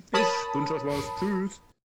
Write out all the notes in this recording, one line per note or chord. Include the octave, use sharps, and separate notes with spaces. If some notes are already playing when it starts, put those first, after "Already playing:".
A#4 C#5 A5 B5 D#6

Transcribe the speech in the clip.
Ich wünsche euch was. Tschüss.